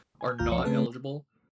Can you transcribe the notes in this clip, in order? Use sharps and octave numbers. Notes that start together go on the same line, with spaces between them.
G#5
G#1 D#2 F4 A#5 F6 G6
C2 F3 C#5 F5 C#7
C#3 A3 C4 G#4 B4 A5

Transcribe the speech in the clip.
are not eligible